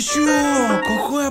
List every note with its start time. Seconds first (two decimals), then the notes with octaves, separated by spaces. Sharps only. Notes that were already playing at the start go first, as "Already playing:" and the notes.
0.08 D5
0.26 D#4 B4 C5
0.43 E4
0.58 C#4 G#5
0.70 D#4 C5 C#6
0.82 A#5